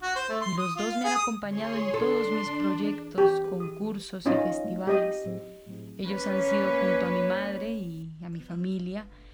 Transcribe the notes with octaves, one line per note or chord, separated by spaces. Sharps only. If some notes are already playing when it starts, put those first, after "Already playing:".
F#4
C5
A3
C6
D#6
F4
F5
G#4
D#6
G#4 C#5 C6
D4 A4 C6
G4
D#6
C#4 D#4 F4 D#5
G4 D#5 D#6
A#3 C#4 B4 C#5